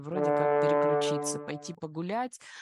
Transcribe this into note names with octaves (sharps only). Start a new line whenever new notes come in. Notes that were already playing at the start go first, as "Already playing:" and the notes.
D3